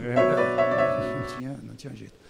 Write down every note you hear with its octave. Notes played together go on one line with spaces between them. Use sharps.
B2 F#3 B3 C#5 E5
B4 D5
C#5 E5
D5
C#5 E5